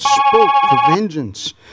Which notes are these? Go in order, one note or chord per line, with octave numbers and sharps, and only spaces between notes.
G#5 C#6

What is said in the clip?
spoke for vengeance.